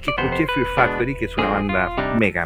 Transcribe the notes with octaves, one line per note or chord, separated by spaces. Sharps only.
D5
F2 C3 F3 B3 C5
C5
B4
B2 G#3 B3 D4
D2 D3 F3 G#3 C4 G#4
F4
C3 G3 D4 D#4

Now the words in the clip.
que escuché Fear Factory, que es una banda mega,